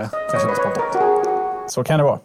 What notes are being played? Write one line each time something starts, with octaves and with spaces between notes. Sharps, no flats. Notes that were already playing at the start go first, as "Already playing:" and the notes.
D#5
D#5
C#5
B4
C#5
A#4
F#4
G#4
F#4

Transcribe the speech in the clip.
kan jag känna spontant. Så kan det vara.